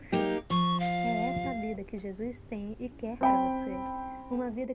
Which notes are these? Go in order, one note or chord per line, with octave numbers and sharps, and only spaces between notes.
A#3 D#4 G4
F3 C#6
F5
C4 G5 B5